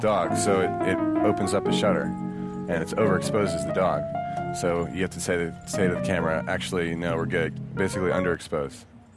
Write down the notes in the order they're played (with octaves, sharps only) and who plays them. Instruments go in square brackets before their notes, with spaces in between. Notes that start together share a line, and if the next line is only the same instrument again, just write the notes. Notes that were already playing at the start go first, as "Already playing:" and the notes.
[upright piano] E4
[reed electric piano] G#2 E3 A3 C4 [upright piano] F4
[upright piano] G4
F4
E4
E4
D#4
E4
F4
F#4
[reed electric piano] C#3 F#3 A#3 D#4 [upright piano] G#4
[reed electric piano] G2 D3 F3 G#3 C#4 [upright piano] C#5
[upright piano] D5
E5
D#5
E5
F5
[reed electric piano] F2 C#3 F3 [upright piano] F5
[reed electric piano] E2 C3 D#3 F#3 B3 [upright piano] D#5
[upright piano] D5
A#4
[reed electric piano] C3 E3 G#3
[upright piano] A#4
C5
C#5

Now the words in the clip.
dog, so it, it opens up the shutter, and it overexposes the dog. So you have to say to, say to the camera, actually, no, we're good. Basically, underexposed.